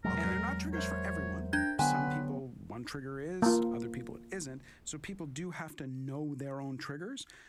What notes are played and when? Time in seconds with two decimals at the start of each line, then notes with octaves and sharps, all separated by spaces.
0.04 E2 F#3 G#3 A#4
0.73 A#4 C5 C#5 E5
1.53 D4 G5 G#6
1.79 D3 F#3 B3 B4 G5 G#5 C6
3.42 A#3 F4